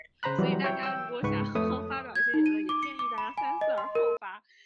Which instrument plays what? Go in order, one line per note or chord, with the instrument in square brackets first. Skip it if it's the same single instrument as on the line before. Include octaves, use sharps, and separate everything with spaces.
[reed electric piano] C#3 C5 A#5 B5 F#6
E3 F#3 G3
C#5 E5 G5
G5 E6
C#2 G#2 B4 C#6
F2 A3 B4 C#5 D#6
[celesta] G#6
D#4
D#7
D6
C#7
D6
B5
G#5
D#5
C6
A#4